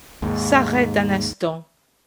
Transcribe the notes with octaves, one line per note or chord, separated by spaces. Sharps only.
D#2 G#2